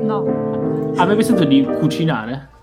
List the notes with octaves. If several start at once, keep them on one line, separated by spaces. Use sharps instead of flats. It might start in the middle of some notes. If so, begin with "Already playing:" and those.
Already playing: D3 A3 C4
D3 A3 C4
C3 D#3 A3
C3 D#3 A3
A#3 D#4 G4 D5
A#3 D#4 G4 D5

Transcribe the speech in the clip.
No, Hai mai pensato di cucinare?